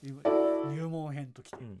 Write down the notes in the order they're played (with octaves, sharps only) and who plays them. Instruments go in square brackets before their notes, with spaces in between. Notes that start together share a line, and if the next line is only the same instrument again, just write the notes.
[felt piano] E4 F#4 A4 D5